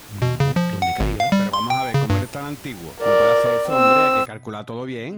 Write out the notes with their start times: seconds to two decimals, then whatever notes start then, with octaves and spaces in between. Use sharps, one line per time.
0.22 B2
0.40 C#3
0.56 F3
0.82 F#5
1.00 G#1
1.20 F5
1.32 G3
1.53 C6
1.70 G5
1.94 C#3
2.10 G2
3.01 A#4 D5
3.69 C4 E6